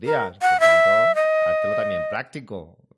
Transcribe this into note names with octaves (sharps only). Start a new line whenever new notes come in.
A#4
F#5
E5
D#5